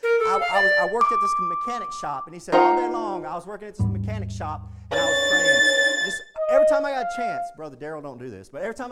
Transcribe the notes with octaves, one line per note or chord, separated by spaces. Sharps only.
A#4
A4
F5
D5
D6
D#4 F4 C5 F#5 A#5
D#2 G#2 G3
C#5 A6
D#5
F5